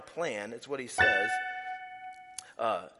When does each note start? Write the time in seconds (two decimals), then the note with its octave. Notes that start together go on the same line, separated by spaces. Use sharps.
0.98 F#5 F#6 A6 E7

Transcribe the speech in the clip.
plan, it's what he says, uh,